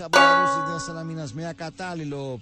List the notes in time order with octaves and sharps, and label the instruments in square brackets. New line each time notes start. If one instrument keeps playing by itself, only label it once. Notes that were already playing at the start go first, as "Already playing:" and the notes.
[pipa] C#4 B4